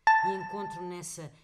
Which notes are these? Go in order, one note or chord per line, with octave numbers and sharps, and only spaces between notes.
A5